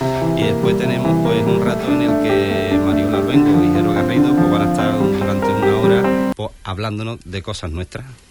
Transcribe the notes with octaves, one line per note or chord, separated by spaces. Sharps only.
C3
E3
A#3
G3
C3
E3
A#3
G3
A3
D4
A3
G4
A3
D4
A3
G4
D3
F3
F4
C4
D3
F3
F4
C4
G3
C4
A#4
G4
G3
C4